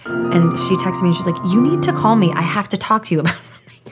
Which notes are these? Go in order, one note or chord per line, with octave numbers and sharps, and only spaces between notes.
C3 F3 A#3 F6
D#6
D6
D6
C6
A#5
C6
D3 F3 C4 D6
C6
D6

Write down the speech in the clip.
And she texted me and she's like, You need to call me. I have to talk to you about.